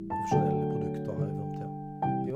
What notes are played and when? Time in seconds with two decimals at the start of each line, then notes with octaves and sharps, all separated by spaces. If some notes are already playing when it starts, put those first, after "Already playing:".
Already playing: A2 E3 G3
0.10 A5
0.31 D3 F#3 A3 G5
1.17 D3 G3
2.02 C3 E3 G3 G5